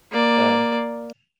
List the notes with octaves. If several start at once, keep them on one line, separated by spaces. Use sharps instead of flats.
A#3 D5